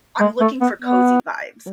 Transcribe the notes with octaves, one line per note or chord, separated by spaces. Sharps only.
G#3
A3
B3
B3